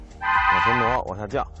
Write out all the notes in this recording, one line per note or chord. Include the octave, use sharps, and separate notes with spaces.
G5 A5 B5 C6 D#6 F#6